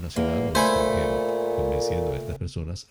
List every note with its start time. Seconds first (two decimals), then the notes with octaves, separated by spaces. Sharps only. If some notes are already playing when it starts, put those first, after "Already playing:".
0.16 E2 A#3
0.55 A#2 A3 C5 G#5 B5